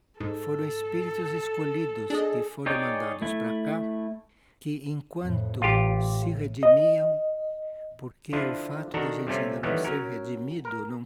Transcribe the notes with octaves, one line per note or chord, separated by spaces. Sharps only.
G#2 A4
D4 G#4 D#5
D#4 G#4 C#5 D5 G5
A3 E4
F2 A2
A1 F4 G4
A2
D#5
D3 F3 D4 E4 F4
D#3 D4 F#4 A4 A#5
C3 G3 A3 C#4 F4
D#3 E3 G3 A3 B3 C#4
F#3 C#4 A#4
A#4